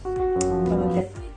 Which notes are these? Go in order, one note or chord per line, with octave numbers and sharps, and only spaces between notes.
F#4
F#4
F#2
F3
B3
F3